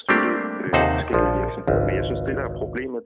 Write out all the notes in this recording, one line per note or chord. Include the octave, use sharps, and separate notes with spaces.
G3 A3 A#3 C4 D4 G4
D#2 C3 D#4 C5 F#5 A5
A#1 F3
G#1 C#2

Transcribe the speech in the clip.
støttet øh, forskellige virksomheder. Men jeg synes, det der er problemet,